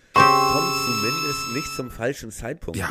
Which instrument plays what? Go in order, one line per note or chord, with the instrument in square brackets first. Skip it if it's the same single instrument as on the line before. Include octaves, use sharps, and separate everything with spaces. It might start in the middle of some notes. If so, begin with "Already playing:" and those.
[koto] C#3 C4 G4 [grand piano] C6 [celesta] C#6 [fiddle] E6